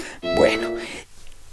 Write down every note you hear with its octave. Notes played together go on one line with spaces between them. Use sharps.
F2 E5
A2
A#2